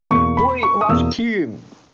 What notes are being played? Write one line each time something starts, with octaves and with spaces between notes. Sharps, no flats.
E2 B2 A#3 C#6
B5
C#6
D#6
E2 B2 A#3 E6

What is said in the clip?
foi, eu acho que